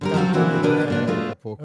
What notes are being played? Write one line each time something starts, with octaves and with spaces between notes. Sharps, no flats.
D3 G3 A#4
F3 F#3 C4 F4 F#4
E3 A#3 C4 D4 E4 F#4
B3 D4 A#4 B4 D#5
G#2 A#3 D4
G#3 A3 F4